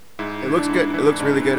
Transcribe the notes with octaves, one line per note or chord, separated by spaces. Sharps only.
G#2 E4
E3
D4
G#2
E3 E4
G#2 D4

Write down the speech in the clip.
it looks good. It looks really good.